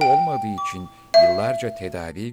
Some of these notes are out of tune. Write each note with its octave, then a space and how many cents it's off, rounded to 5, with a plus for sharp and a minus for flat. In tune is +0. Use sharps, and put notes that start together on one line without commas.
G5 +0
D6 -35
E5 +25